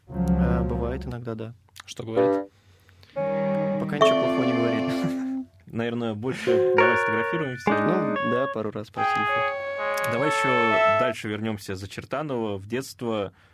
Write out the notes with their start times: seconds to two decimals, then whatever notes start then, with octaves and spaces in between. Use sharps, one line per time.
0.11 C#2 F3 F#3
2.17 G2
3.16 D#3 G3 C#4
4.01 A3 C4 F4 D5 E5 C#6
6.47 F#4 C5
6.78 A#4 C#5 F#6 A6 D7
7.67 G#3 D4 D#4
8.16 C#5
8.98 G#4 G5
9.31 C#5
9.79 G#3
10.24 A4
10.72 E5